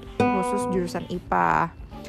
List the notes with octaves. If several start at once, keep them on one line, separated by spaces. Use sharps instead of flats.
B3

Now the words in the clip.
khusus jurusan IPA